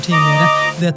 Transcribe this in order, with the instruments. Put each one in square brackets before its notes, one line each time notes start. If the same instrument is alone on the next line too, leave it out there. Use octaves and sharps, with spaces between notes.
[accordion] D#5 A#5 D6